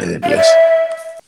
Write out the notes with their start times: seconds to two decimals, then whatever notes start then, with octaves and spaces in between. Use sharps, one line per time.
0.23 F5
0.30 D5
0.37 E5